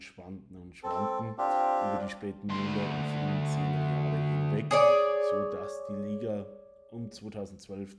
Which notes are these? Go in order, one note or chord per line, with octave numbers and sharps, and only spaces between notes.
C4 A4
C4 D4 F4 G4
D2 C6
G#4 C#5 D5